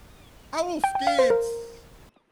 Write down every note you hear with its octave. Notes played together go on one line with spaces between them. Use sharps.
G5
G5
F5
C5
A#4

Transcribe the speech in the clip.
Auf geht's!